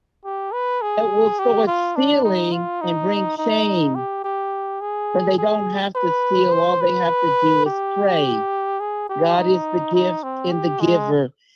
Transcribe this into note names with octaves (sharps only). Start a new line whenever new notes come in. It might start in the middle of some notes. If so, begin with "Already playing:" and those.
G4
B4
G#4
G4
F4
D4
D#4
F4
D#4
D#4
G4
G4
G#4
G#4
B4
C5
B4
G4
G#4
G4
D#4
D#4
C4
G4
G#3